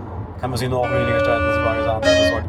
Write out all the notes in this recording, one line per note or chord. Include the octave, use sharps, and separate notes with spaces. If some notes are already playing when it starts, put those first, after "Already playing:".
D4 C#5
C#4 D#5 G#5